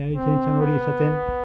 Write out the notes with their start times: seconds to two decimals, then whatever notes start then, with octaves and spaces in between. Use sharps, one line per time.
0.16 C4
0.60 B3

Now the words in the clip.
haitzen itzan hori izaten,